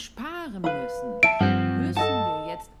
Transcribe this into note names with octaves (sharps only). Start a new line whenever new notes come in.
B4 F5 B5
E5 A5 D7
G2 F3 C4 F#5
A4 D#5 F#5 A5